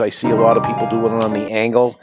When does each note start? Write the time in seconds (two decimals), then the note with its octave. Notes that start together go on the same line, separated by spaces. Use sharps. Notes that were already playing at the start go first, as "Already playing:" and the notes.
0.24 C3 D#3 G3 C4 D#4 A#5
0.38 C6
0.51 D6
0.64 G#5
0.78 F5
1.31 D4